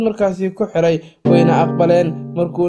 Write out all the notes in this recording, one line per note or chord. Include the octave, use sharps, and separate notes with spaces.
C#3 A#3 G4 D5